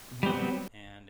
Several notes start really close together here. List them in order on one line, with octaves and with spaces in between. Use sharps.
G3 C4 B3 F#3